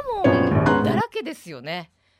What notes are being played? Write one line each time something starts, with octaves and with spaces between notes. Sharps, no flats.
A#1 F#2 B3 C4 F4 C#5
A#1 D#2
G#2 B3 C#4 A#5 C6 F#6
A2 C3 G#3